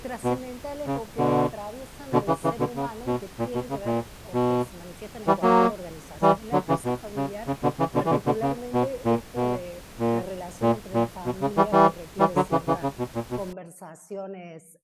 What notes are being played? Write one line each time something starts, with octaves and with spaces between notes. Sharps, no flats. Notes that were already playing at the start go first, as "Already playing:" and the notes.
B2
C#3
B2 D3
B2 D3
C#3 E3
C#3 E3
B2 D3
C#3
B2
A#2
B2
C#3
A#2
B2
E3 G3
F#3 A#3
E3 G3
D3 F#3
C#3 E3
B2
C#3
C#3
B2 D3
C#3 E3
B2 D3
E3
B2 D3
B2 D3
C#3
B2
A#2
B2
A#2
A#2
A#2
B2
C#3
E3 G3
E3 G3
E3 G3
D3 F#3
C#3 E3
C#3 E3
C#3
B2
A#2
B2